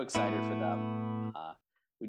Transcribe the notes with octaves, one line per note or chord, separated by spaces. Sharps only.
A2 B3 E4